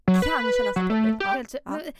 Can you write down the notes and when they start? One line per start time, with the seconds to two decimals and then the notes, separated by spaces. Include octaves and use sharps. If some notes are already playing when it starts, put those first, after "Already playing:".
0.08 F#3
0.22 B4
0.76 F#3
0.90 A3
1.20 G4